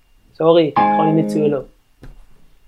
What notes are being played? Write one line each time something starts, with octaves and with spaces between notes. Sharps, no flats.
D#3 G#3 C4 D#4 G#5 C6